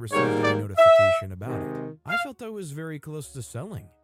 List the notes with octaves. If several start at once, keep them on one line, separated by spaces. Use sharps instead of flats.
G#2 D#3 G3 A#3 C#5
D5
E5
C3 D#3 G#3
F5